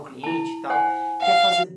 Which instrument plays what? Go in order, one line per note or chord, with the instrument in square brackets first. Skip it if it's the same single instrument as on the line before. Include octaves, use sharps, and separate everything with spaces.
[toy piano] E4 A5
C5 F#5 G#5
[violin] F5 [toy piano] F#5